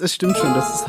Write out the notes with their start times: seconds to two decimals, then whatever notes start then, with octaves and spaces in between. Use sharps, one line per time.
0.24 D#5
0.29 E5
0.35 A4
0.40 F4
0.46 G#4